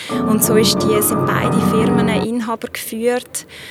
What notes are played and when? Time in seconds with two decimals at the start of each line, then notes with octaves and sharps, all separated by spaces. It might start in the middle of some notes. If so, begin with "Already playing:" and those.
0.09 E2 B2 F#3 A3 C#4 D6
0.43 G1 F#2 C#3 F3 A3
0.77 G#2 F3 G#3 C#4 D6
0.95 D#6
1.10 F#1 F2 C3 D6
1.28 D#6
1.44 F#2 D#3 G3 B3 D#6
1.62 D6
1.78 D2 C#3 F#3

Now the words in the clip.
Und so ist die, sind beide Firmen Inhaber geführt,